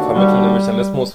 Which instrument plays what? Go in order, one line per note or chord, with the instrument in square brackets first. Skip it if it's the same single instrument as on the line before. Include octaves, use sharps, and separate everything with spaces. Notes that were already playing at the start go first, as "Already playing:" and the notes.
Already playing: [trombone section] D#2 D3 A3 D4 F#4
[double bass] G3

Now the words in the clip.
vermittelnde Mechanismus